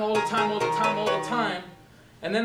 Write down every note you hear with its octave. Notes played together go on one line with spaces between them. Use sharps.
D#3 G#4 A#4
G#4 A#4
D#3 A#4 C5
B4 C#5
D#3 B4 C#5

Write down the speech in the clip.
all the time, all the time, all the time, and then